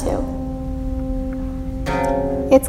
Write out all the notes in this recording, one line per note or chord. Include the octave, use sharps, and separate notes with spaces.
C4
C#3 F3 F#3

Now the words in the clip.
to? It's